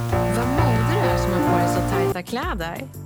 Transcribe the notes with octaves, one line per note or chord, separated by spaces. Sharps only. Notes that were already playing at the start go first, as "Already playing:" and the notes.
Already playing: A#2
A#1
A#1
F3
D4
A#2 F4
G4